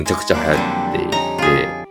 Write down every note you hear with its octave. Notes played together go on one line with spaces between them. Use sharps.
G#3
F#3 A#3 D4
F2 D3 G3
C#4 D#4 A#5
F4 G#4